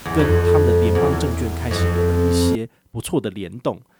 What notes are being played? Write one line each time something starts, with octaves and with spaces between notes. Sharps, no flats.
E2
F2
E2
F2